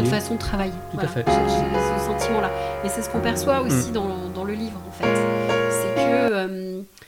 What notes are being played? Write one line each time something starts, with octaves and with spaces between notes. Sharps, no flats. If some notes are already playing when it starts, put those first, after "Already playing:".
Already playing: F#2 C#3 G#3 F4 G#4
C#2 C#3 F#3 F4 G#4
G#4 B4
A#4 C#5
F2 D#3 F#3
A#2 G#3 A#4 C#5
A#4 C#5
C#4 F4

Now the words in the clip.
votre façon de travailler. Tout à fait. J'ai ce sentiment-là. Et c'est ce qu'on perçoit aussi dans, dans le livre, en fait. C'est que